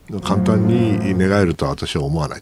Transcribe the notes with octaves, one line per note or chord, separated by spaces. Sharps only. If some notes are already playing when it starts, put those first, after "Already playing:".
F#2 A2 F3 F#3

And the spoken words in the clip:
簡単に寝返るとは私は思わない。